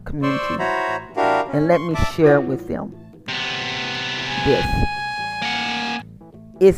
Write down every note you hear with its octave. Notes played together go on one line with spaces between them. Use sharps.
C5 D5 C6 C#6 E6
E4 F#4 C5 C#5 A#5 B5
D4 E4 F#4 G4 A#4 F5
C#4
C6 C#6
E5 A5 D6
E4 F4 B4 C#5 F#5
C3 B3
G#5
A#3 F#5